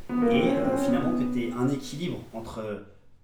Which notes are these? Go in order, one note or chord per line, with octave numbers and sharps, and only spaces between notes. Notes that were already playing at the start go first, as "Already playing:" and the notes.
B3
A#3
C4
C#4
C4
C#4
B3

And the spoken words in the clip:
Et euh, finalement que tu aies un équilibre entre